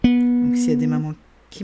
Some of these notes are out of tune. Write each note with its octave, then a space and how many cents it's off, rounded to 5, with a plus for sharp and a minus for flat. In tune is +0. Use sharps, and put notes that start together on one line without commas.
B3 -20